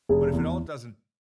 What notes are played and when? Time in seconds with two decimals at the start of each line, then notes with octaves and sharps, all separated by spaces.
0.09 F1 G#4
0.33 E2